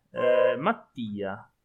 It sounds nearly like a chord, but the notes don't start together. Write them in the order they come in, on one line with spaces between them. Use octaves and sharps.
C5 B4 D#5